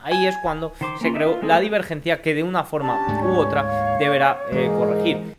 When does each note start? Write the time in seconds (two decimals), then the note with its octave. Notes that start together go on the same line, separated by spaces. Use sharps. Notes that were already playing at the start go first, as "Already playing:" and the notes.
0.11 G#5
0.81 D#3 C5 D6
1.01 A#3 C#4 F4
1.13 D4 D#4 E5
1.27 F4
1.42 G#3 C4 G#4 A4
1.55 A3 A#4 B4 C#5 G6
2.81 C#4 D4 G4 A5
3.07 D2 G#2 A3
3.21 C#5
3.65 A#3 F5
4.52 G#2 E3 G#3 A#3 D#4 G#4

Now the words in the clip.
Ahí es cuando se creó la divergencia que de una forma u otra deberá eh, corregir.